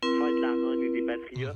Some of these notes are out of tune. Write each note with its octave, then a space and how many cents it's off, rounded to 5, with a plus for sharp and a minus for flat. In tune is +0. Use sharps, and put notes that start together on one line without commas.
C4 +0 E4 +35 A#4 +40